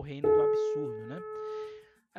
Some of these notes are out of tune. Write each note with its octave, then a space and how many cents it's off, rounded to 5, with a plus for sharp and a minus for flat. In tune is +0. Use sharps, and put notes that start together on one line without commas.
A4 -40